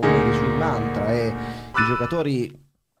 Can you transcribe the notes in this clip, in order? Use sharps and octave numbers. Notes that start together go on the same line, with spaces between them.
D2 A#2 D#4 G#4
B5 D6 E6 F#6 A6 D#7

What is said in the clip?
uno dei suoi mantra è i giocatori